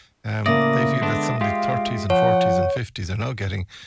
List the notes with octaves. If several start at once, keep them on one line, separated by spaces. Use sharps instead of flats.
A2 C#3 A#3 D5 E5 D#6 A#6
D3 G#3 B3 D4
G#3 F4 G4 F5
F3 C#5 F#5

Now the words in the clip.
um, they feel that some of the 30s and 40s and 50s are now getting